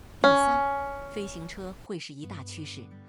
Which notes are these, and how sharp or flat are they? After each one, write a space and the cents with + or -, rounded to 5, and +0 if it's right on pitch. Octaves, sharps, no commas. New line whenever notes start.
C#4 +10